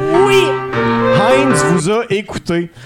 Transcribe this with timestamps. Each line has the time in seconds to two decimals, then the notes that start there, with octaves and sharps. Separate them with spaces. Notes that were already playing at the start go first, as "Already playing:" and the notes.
Already playing: G4
0.14 C3
0.72 A#2 A#4
1.02 C5
1.30 C3 G4
1.50 D3